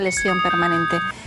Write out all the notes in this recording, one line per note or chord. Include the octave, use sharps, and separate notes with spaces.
C#7
G#6
D#6
D#6
G6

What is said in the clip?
lesión permanente.